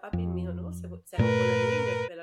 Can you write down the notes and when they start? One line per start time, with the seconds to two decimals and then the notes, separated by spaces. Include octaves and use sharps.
0.13 F2
1.18 G2 A#2 A3 A#4 B4